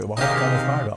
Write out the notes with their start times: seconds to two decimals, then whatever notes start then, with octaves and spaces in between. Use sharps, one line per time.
0.17 C3 D#3 G#3 A#3 D#4 G4 D#5 F5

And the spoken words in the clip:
überhaupt keine Frage.